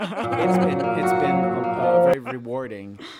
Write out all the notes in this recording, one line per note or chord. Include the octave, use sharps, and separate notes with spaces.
A#2
F#3
A#2
A#3
A#2 F#4
F#3
A#2
A#3
F3